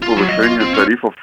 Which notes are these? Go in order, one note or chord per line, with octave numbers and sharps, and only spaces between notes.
F4
F#3
D#5
F4
C4
C#4